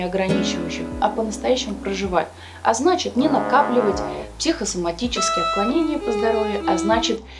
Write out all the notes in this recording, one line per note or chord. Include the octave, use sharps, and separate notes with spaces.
G#3 B3 C#4 D4 E4
D2 G#2
E5
E4
G#4
E4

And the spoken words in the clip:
ограничивающих, а по-настоящему проживать. А значит, не накапливать психосоматические отклонения по здоровью, а значит,